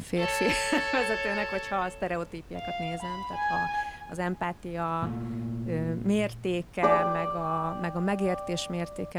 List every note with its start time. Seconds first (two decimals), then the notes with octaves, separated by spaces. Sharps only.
0.17 A4 C#5
2.56 F5
3.02 B5
3.35 G#5
5.02 A#2 A3
6.83 D5 G5 D6